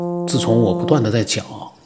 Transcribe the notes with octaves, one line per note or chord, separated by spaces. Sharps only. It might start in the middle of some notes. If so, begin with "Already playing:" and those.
Already playing: F3
F3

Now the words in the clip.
自从我不断的在讲，